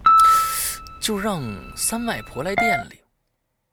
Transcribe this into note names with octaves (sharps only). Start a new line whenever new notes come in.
E6
F5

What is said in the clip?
就让三外婆来店里。